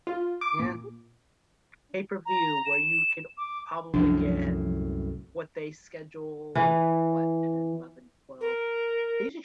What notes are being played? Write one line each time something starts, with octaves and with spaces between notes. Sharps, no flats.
F4
D6
A#2
A#5
E7
D6
C2 F#2 A2 F3 D4
E3
A#4